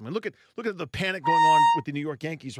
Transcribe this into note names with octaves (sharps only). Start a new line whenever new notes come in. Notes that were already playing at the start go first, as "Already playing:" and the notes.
A#5